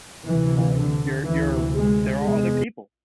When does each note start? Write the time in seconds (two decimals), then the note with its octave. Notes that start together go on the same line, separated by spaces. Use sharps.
0.26 D2 C3 E3
0.75 D3
1.25 D2 C3 E3
1.73 G#3
2.23 E2 C3 G#3